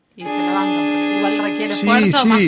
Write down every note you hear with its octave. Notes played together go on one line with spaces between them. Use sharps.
D4 G#4